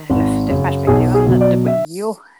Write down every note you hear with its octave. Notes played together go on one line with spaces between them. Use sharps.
G#1
F#2 C#3
B1 G#4
G#4
B2 F#3
D5
E5